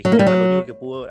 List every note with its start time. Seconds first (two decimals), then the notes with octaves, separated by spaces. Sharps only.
0.05 F#3
0.12 A#3
0.19 G3
0.27 F#3